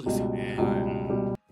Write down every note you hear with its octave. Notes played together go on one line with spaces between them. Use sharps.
C#2 B2 G3
C#2 B2 G3
B2 G3